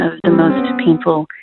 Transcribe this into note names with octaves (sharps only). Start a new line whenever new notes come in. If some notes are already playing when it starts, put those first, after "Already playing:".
G3
C4
C#4
C4
B3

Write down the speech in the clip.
of the most painful